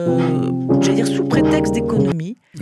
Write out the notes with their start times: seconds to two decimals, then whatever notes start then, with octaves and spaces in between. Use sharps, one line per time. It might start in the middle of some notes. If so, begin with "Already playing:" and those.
0.06 C3 F3 C4
0.69 C#3 G3 C#4 F4 G#4
1.32 D#2 C#3 G3 A#3 D#4
1.96 C#3